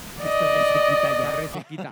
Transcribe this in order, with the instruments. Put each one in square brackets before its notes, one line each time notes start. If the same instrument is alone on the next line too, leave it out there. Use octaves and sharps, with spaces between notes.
[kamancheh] D5 D#5